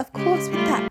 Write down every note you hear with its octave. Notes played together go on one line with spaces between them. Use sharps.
C#3 G#3 G4
G3 A3 F4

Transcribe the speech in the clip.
of course, with that